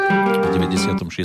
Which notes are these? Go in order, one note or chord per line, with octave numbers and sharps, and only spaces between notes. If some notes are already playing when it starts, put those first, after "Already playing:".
Already playing: G4
G3
A#3
F#2
F#2
G3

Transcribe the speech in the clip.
V 96.